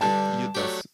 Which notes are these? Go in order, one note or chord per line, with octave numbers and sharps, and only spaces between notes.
G2 D3 G3 A5
F#3 A3 D4 G4